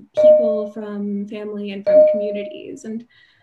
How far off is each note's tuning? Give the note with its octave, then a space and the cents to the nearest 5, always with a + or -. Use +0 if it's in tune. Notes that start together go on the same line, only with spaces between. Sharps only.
D#5 -30
D#5 -25